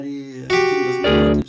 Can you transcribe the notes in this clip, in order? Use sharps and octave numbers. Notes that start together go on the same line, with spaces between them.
F#4 G4
D2 G#4 A#4 D5